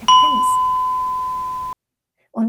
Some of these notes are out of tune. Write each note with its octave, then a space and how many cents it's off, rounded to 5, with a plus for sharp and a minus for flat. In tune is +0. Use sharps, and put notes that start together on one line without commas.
B5 +45